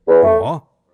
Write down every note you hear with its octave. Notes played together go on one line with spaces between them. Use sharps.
E2
A3